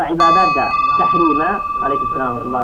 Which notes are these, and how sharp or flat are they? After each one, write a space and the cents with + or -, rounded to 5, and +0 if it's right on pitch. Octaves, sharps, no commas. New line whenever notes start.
D6 -15
D6 +15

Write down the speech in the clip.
عبادات دا تحريما عليك السلام ورحمة الله